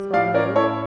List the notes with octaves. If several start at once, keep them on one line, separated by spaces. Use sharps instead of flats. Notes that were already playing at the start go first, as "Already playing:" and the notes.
Already playing: G3
A2 D5 F5
C#4 A#4 D5
E4 A4 C#5